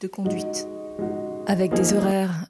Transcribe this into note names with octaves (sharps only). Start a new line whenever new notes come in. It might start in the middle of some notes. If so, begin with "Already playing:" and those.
G#3 D#4 F#4
G#3 D#4 F#4
F3 A#3 D#4 G#4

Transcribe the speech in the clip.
de conduite, avec des horaires,